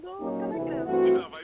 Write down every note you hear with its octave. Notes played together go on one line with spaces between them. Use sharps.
A#2 F#3 A#3 C#4 D#4
D2 C3 E3 E4
G2 E3 A3 C4 F#4